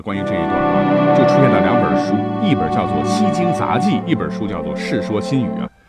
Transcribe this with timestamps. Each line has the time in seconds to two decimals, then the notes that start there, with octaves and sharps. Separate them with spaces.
0.11 C3 E3 G3 D4 F#4
2.09 A2 G3 D4 F#4
4.08 F#3 A3 C4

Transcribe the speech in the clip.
关于这一段啊，就出现在两本书，一本叫做《西京杂记》，一本书叫做《世说新语》啊。